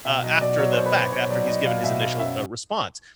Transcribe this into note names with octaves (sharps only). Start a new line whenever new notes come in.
B2 E5
F#3 D#5
B2 D5
F#3 C#5
C5
B2
B4
F#3 C5
B2 C#5
F#3 D5
B2 D#5
F#3 F5
B2 E5
F#3 F5
F#2 E5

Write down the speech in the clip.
uh, after the fact, after he's given his initial uh, response.